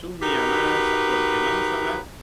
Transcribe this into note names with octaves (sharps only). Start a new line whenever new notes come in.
D#4 F#4 G4 A#4 B4